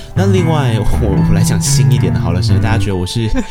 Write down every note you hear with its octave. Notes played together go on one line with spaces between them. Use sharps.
G#2
B2
D2
E3
C#3
A#2
G2